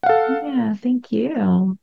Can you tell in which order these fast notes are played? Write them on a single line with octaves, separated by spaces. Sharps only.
F#5 F5 A4